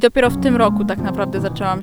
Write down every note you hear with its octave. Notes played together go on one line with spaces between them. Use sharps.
B1 F2 F#3 C#4
B1 G#3 A#3
G2 C3 F3 C4
A1 B2 D#3 E3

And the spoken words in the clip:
dopiero w tym roku tak naprawdę zaczęłam